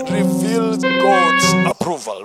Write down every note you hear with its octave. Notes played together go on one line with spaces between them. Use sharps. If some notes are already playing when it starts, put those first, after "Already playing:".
Already playing: C4
F#3
C5
C#5
F#3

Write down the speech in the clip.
reveal God's approval.